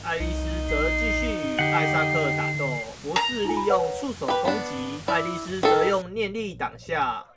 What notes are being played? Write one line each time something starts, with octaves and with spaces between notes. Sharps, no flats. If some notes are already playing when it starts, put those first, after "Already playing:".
C2 D#4
A#1 C7
D3 G4 F#5 C7
A#5
D#4 F4 G#5
B5
B4 C#5 F#5
G4 B4
B3 D4
E4 D5
D#3 A4